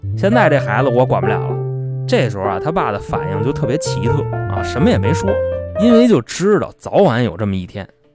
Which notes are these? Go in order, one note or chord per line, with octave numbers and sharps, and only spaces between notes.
G2
A2
A#2
C3 D#5
D5
D5
G4
A4
G4
G4
A4
D#3
D3 A#4
A4
A#4
C5
C3 A#4
G2 A#4
A2 A4
A#2
F4
G2
F2 F4
F2 A4
G2
A#4
G2
F2 C5
D5
D#5
D5
D#5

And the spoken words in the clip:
现在这孩子我管不了了。这时候啊，他爸的反应就特别奇特啊，什么也没说，因为就知道早晚有这么一天，